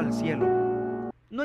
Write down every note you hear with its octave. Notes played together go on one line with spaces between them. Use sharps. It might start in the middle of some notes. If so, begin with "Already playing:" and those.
Already playing: A#1 A#2 G#3
F#4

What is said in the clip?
al cielo. No